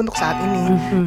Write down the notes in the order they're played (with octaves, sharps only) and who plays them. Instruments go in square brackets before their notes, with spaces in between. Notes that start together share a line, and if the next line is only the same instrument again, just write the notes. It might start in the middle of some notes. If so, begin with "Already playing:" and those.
[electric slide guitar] E2 B2 A5 [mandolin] F#5 D#6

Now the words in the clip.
untuk saat ini Mhm.